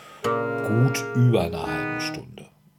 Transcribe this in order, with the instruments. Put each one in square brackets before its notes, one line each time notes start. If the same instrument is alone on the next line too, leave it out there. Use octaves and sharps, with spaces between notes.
[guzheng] A#2 [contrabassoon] C#3 [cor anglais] A#3 [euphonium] G#4
[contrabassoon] D#3 [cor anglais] B3